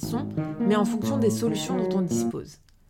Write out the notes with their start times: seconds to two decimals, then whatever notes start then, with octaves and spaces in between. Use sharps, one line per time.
0.03 G#1
0.37 D#3
0.60 A#3
1.03 A2
1.47 D#3
1.69 F#3
2.11 A#2